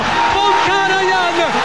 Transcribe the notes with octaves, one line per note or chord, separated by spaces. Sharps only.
A#5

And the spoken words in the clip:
Con Karajan!